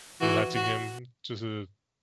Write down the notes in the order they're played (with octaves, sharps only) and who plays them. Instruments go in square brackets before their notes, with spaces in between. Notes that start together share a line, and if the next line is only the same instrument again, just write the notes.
[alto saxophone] E3 [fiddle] F#4
[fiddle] F#4